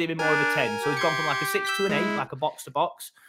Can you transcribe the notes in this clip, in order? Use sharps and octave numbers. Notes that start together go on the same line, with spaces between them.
D4 A#4 G#5
G4
C6 G#6 C#7
E6 G6 B6
G#3 E4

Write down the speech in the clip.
him in more of a ten. So he's gone from like a six to an eight, like a box to box,